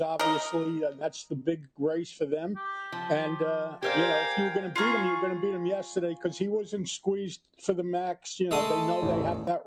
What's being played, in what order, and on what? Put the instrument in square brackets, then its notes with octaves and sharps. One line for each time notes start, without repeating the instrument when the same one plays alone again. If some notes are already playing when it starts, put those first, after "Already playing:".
[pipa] A#4 D#5
[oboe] G4
[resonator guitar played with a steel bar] F3
[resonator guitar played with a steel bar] G4 C5 D5 [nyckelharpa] A#4 F5 [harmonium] G5 [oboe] G#5
[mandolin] F4 G#4 A#5 C#6
[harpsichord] G#3 A3 D#6
[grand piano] A1 E2